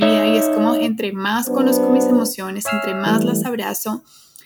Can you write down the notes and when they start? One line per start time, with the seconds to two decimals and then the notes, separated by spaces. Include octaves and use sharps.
0.02 D#4 C#5 E5
1.46 F#3 B3 D4 C5
2.65 C#5 E5 G#5 E6 F6 C7
3.06 E3 G3 A3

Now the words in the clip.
vida y es como entre más conozco mis emociones, entre más las abrazo,